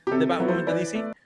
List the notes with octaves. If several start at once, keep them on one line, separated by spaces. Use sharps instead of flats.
G4
C3 A4
A4
F#3 B3 E4
A4 C5
E3 B4 D5
A3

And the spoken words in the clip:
de Batwoman de DC.